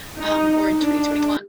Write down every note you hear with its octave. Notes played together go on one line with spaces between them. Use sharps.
D#4
D4